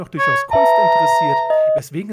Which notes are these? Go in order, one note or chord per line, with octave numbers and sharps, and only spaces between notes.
C#5
B4 E5 A5 A#5
D#5